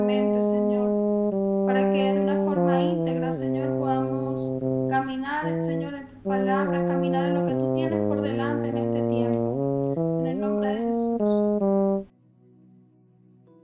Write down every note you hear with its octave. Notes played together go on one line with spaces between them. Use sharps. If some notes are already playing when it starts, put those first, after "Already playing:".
Already playing: G#3
G3
F3
E3
C3
C3
E3
G3
F3
C3
G#2
A#2
A#2
C#3
E3
G#3
A#3
G#3
G3